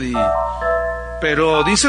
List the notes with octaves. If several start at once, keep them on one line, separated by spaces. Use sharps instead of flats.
D5 E5 F#5 A5 D6 E6
A#5 C6
B4 E5 E6 G#6 A6
G5 A5 A#5 D6 F6 D#7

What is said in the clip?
Y, pero dice